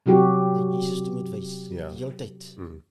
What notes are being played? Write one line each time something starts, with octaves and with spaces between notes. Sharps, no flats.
C3 F#3 F#4 G4